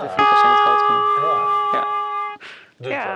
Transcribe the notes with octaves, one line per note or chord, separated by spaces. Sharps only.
G#4 D6